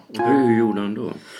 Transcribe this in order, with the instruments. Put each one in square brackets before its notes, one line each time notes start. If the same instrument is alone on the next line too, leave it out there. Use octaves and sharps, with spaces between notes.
[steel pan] F4 [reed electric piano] G#5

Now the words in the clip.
Det, Hur gjorde han då?